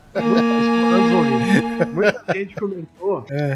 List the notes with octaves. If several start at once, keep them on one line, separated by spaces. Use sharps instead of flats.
A#3 G#5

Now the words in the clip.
muita, explorando os ouvintes. Muita gente comentou é.